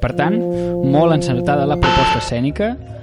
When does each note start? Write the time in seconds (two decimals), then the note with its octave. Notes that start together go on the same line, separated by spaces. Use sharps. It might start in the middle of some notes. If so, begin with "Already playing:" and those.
0.11 F3
1.84 F#3 A4